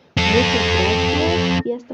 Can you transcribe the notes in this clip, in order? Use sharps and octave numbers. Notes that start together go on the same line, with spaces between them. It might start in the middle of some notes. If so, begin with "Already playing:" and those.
C4 A4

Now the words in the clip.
Muchas gracias y hasta